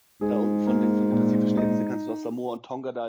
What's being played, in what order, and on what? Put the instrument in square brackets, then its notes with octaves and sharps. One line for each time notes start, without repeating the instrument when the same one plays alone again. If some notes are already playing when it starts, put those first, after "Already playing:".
[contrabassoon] G#2 [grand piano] G#4
[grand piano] A#3
A#2
D#4